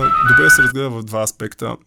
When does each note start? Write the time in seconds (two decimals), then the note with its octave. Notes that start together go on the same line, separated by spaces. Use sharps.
0.02 E6
0.14 D#6
0.26 F#6